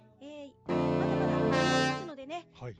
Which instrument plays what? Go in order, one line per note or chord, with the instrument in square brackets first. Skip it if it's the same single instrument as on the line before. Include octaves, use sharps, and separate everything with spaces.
[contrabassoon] F2 [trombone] D3 [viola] A3
[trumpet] C4